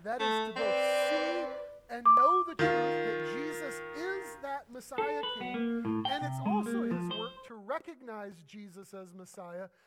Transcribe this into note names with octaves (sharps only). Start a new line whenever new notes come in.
A3
C4 B4 D5
D6
D#3 F4
A4
B4
B3
A#3
A2
G5
C3
G#3
A#3
F3
C5